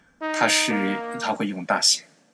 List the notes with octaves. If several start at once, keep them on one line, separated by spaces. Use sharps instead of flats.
D#4
A#3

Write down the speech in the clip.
他是他会用大写，